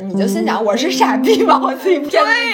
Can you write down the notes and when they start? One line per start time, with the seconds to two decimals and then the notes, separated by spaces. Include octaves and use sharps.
0.14 G3
0.35 A3
0.73 A#3
0.78 C4
1.86 D4